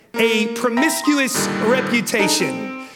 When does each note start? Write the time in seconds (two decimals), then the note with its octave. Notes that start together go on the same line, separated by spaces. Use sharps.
0.14 A#3 A#4
0.77 E5 G5 A#5 B5 A#6
1.04 C6 D#6
1.34 G2 A#2 D3 D#3 G3
2.19 D4 D#4 G#4 A4 D#5 A#5
2.40 C4 D7